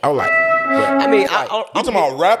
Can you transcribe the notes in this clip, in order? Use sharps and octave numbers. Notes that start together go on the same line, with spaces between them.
E5
C#4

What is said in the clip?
I'm like But I mean, I, like- I, You talking about rap?